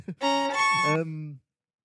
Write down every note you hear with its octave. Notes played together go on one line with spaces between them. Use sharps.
C#4 A#5
A5 C#6